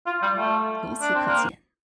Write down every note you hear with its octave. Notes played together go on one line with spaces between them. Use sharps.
F4
G3
A3
D4
C4
A#3